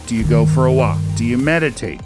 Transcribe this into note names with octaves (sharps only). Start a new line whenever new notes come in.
G2 D#3